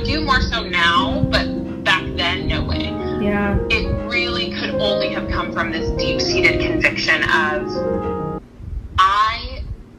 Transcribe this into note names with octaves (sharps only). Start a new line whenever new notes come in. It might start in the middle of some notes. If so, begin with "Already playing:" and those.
Already playing: G#1 A#4
F3
F#2
F#1
F3
C#3
F2
F#1 C4
F#1
D#3
F2
C2
C2
D#3
C3
F1
F1
D#3
D#2
F1 D#4
F1 G#4
C#3 F#4
D#2
F#1 G#4
F3
C#3 A#4
F#2
G#1 C#5
G#1
C#3 F4
F#2
G#1
G#1 C#4
D#3 C5
G#2 D#5
C2 C#5
C2
F3
A#2
C2
C2
A#4
D#3
C5
C3
A#1 F#4
F4
A#1 D#4
F4
D#3 D#4
G#2
C2
C2
F3
A#2
G#1 F4
G#1 F#4
C#3 G#4
F#2 C5
A#4
F#1 G#4
F#1 A#4
D#3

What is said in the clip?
do more so now, but back then no way. Yeah. It really could only have come from this deep-seated conviction of I